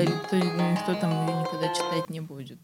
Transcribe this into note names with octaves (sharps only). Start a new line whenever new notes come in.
G#4
G#4
G#4
D#3
G#3
G#3
F#4
C5
C5
F3
C5